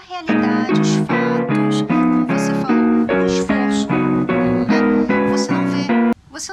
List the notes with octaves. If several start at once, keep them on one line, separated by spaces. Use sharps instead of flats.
A#2 G#3 D#4
D#3 G#3 D#4 F#4
C#3 F3 A#3 F4 B4
C#3 G#3 D#4 G#4
F3 B3 D#4
C#3 F3 G#3 C#4
A#3 D#4 F#4
F#3 C#4 F#4 A#4 C#5
G#3 C#4 G#4 D#5
C#3 F#3 B3 D#4 F#4
A#2 F3 B3 F#4 C#5
G#3 B3 D#4 A#4 D#5
G#3 C#4 F#4 B4
B2 F#3 C#4
A#3 F4 B4